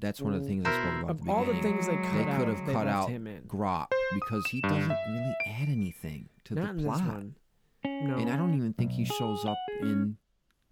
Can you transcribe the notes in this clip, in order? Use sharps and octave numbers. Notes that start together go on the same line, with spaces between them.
C#3
B2 E4 A#4 C5
F#3 G#3
C5
D#6
E7
G2
E5
D7
C#4
B1
G#4
F#5
G#4
C#4